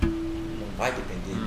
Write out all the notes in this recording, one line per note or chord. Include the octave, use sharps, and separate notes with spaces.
E4